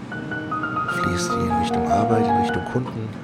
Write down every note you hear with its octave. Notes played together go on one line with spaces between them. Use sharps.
D#3 F#6
F#6
D#6
F6
D#6
F3 F6
D#6
A#3 D#6
G#5
A#3 F#5
F5
A#3 F#5
G#5
F#6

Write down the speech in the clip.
fließt die in Richtung Arbeit, in Richtung Kunden,